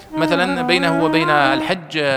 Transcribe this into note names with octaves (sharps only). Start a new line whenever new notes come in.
D#4
C#4
B3
C#4
B3
C#4
D#4
F4
C#4
D#4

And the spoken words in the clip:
مثلا بينه وبين الحج